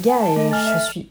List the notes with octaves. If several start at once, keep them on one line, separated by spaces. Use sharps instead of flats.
G#5
A5
A3 D#5
G#5 F6 A6
E5